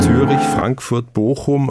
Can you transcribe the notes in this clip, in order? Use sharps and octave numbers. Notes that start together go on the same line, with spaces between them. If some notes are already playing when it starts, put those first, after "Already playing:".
Already playing: D2 C#3 E3 A3 C4
G5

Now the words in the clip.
Zürich, Frankfurt, Bochum.